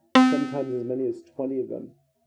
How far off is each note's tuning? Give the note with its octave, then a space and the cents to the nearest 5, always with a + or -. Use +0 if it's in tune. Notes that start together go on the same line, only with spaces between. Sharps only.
C4 -30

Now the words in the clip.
sometimes as many as twenty of them,